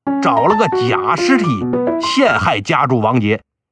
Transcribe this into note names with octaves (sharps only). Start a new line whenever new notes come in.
C#4
A#5
A5
F#4
F#4
F4
D6
B2
B3
E4
C6
F6